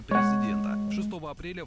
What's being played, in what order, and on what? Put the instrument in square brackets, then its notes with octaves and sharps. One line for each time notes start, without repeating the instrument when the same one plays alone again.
[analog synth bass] G#3 [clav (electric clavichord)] C#5 F#5